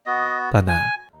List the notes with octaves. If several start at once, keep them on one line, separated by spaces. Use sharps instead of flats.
B3 F#4 D#5
G#5